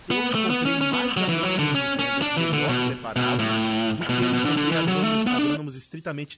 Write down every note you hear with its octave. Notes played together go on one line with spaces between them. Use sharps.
B3
A3
B3
C#4
C#4
B3
F#3
E3
F#3
D3
C#4
C#4
D4
E3
D3
B2
B2
A2
B2
B2
B2
D3
D3
E3
F#3
A3
B3
D4